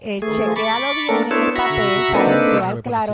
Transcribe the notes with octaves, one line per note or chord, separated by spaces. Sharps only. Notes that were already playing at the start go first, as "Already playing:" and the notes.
A3 G#4
B5 C#6 D6 A6
A3 A#3 D4 A4 A#4
B3 D4 E4 A4 C5 C#5
F#4 E5 A#5 B5 C#6
A#3 C4 D4 D#4 A4 B4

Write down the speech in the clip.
Eh, bien en el papel Sí, sí, sí, punto para 29 quedar claro.